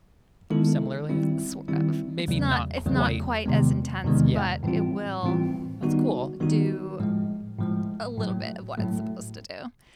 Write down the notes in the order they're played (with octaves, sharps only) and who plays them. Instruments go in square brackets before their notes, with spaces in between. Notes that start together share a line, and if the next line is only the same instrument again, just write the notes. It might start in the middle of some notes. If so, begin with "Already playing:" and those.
[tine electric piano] D#3 G#3 B3 E4 A4
D#3 G3 C4 E4
D#3 G3 C4 E4
E2 C#3 F#3 A3
E2 C#3 F#3 A3
E2 C3 D#3 G#3 B3
E2 C3 D#3 G#3 B3
A2 E3 G3 C4 F4
A2 E3 G3 C4 F4
D#3 G3 B3 D#4 F#4
D#3 G3 B3 D#4 F#4
A2 F3 G#3
A2 F3 G#3
A2 F#3 A3
A2 F#3 A3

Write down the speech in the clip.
similarly. sort of. Maybe it's not, not It's quite- not quite as intense, Yeah. but it will That's cool. do a little bit of what it's supposed to do.